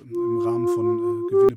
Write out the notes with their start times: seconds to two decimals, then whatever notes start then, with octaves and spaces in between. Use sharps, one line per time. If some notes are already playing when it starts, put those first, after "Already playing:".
0.11 F4
1.31 G4